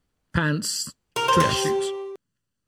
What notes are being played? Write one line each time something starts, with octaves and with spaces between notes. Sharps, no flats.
A#4
C5
G4